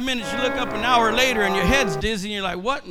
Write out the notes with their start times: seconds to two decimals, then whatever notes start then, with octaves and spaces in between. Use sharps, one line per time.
0.20 G2 C3 C#4
0.62 C2
1.30 F3 G4
1.65 E3 G#3